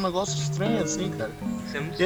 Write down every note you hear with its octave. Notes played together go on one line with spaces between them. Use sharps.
D3
G#3 D#4 A#4 D5
D#3
G3 A#3
D#3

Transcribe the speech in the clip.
negócio estranho assim, cara. Isso é muito- E